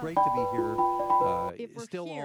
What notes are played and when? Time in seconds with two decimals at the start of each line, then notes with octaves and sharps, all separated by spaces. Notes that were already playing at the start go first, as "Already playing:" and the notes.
0.17 D5 G5 B5
0.37 B4
0.58 F4
0.78 F4 G5 B5
0.99 D5
1.10 G5 B5
1.21 B4